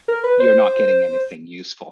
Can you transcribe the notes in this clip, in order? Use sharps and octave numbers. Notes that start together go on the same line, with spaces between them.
A#4
B4
C5